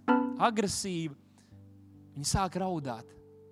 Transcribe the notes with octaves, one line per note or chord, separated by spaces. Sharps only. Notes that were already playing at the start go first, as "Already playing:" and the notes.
B3 C#4 B4 A5 B5 F6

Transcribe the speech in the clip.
agresīva, viņa sāka raudāt